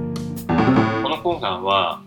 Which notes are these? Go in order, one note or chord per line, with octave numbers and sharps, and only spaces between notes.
E2
A2
C3
A2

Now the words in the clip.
このコーナーは